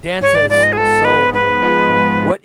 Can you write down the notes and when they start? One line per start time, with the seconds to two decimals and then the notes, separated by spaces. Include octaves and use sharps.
0.21 G#2 C#5
0.35 D5
0.50 F3 G#3 B3 D5
0.63 D#5
0.73 G#4
0.77 G#2 A4
1.05 F3 G#3 B3 B4
1.33 G#2 B4
1.62 F3 G#3 B3
1.89 G#2